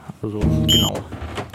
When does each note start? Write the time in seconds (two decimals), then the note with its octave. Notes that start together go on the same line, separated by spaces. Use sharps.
0.43 D#2 A2 D#3
0.69 F#7 G7